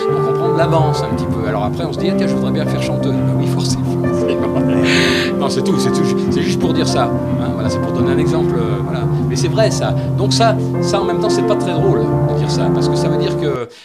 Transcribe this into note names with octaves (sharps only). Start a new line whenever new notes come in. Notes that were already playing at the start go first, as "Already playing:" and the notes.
Already playing: A3 G4
D3
G4
A3
D3 A4
C5
D2
C5
D2 A4
D3 C5
F2
F2
D3
F2
D3
G3 D5
C3
C5
C2
C2 C5
C2 D5
C2 C5
C3 D5
F1
F3
F3
F2
F3
F2 D5
A3 C5
F2 D4
G1 C4
F3 C4
D4
F3 G4
F2 D5
G3
C5
G3
G3 A4
C3 G4
F4
G3 D4
F3
F2
F1
F2 C4
F1 D4
F4
F1
D4
F2
F2
F2
F2 C5
F3
F2
D2
F3
F3
D2
F3
D2
F2
F1
C3
F1 D5
F1
F1
C3
F3
A3
F3 C5
C2
A4
F3
C3 F4
A3
D4
F3
D2 F4
A3
D4
D2
D3 D4
F3
C4
F3
D3 D4
F3
A3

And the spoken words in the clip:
Donc on prend de l'avance un petit peu. Alors après, on se dit, ah, tiens, je voudrais bien faire chanteuse. Ben oui, forcément. Eh non, c'est tout, c'est tout, c'est juste pour dire ça. Hein. voilà, c'est pour donner un exemple. Euh, voilà, mais c'est vrai ça. Donc ça, ça en même temps, c'est pas très drôle de dire ça, parce que ça veut dire que,